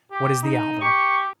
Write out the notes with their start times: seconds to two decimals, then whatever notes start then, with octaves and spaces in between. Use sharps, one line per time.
0.11 G4
0.43 D#4
0.81 G4 C#6